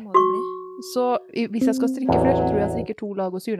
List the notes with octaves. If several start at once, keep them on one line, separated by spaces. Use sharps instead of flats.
F#4 C#6
C4
A1 E2 F#3